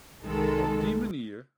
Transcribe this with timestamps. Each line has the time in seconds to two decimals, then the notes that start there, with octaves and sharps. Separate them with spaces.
0.23 C2 D#3 G#3 A4